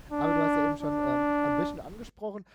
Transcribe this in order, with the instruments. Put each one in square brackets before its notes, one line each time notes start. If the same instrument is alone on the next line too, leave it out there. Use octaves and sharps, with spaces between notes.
[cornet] D4
D4